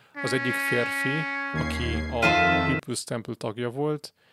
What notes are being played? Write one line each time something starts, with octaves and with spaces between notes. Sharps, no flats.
C#4
D#2 G#6 C7
F2 D#3 F4 A4 C5 E5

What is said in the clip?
az egyik férfi, aki a People's Temple tagja volt,